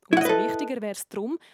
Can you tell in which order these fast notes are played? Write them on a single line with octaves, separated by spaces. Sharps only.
E4 F#5 D#5 B4 A4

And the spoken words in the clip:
Umso wichtiger wäre es darum,